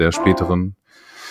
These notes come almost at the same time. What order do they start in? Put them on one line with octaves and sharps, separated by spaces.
D4 E4 F4 C4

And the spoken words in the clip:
der späteren